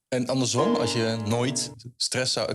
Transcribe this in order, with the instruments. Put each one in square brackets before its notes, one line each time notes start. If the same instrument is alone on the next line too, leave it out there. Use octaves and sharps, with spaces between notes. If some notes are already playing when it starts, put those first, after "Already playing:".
[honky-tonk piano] D4 E4 A4 A#4 G#5 C6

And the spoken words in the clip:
En andersom, als je nooit stress zou.